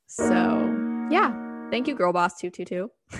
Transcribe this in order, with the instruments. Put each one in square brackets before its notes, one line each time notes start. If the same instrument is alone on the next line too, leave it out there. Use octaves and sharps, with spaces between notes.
[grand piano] A#3 D#4 F#4 C#5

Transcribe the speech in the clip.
So, yeah. Thank you, Girl Boss 222.